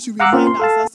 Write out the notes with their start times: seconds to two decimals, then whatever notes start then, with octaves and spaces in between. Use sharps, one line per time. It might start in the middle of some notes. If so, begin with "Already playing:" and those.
0.20 F5 F#5 A#5 D6 E6 F#6
0.33 A#3 C4 C#4 F4 A#4
0.47 C6
0.60 A4 F5 A5